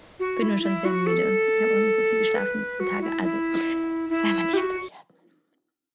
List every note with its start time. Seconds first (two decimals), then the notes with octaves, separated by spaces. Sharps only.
0.20 F#4
0.42 E4
0.62 E4
0.85 F#4
1.07 A4
2.36 B4
2.80 F#4
3.01 E4
3.24 E4
4.10 E4
4.53 G4
4.57 F#4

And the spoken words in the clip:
Ich bin nur schon sehr müde. Ich habe auch nicht so viel geschlafen den letzten Tagen. Also einmal tief durchatmen.